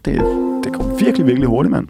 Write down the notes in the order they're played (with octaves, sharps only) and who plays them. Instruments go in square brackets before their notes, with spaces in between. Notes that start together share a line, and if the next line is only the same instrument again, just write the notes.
[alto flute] C4 [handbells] F4 A#4 A5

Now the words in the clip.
Det, det går virkelig, virkelig hurtigt, mand.